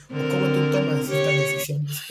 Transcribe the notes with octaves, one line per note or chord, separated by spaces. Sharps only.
D3 C4 A#4
G4 C#5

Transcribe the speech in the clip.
¿O cómo tú tomas estas decisiones?